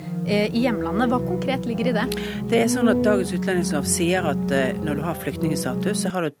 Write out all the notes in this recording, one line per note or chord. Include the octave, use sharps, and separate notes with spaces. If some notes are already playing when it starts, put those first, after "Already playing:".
Already playing: D#3 F3
C2 B2
D#2 C#3 E3 F#3
D#2 C#3
C2 C3
C2 B2
D#2 C#3 F3 G3
C2 B2 F#3 G#3
D2 C3 F#3 G#3
C2 A#2 A3 B3
E2 C#3
D#2 C#3 F#3 G#3
D#2 C#3
F2 C#3
F2 C3 F#3 G#3
C2 A#2
E2 C3
F#2 C#3 F3 G3
E2 C3 E3 F#3
C2 C3 F#3 G#3